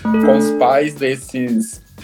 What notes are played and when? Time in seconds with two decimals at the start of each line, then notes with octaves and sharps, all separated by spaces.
0.05 A3
0.14 A4
0.23 D4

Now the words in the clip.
com os pais desses,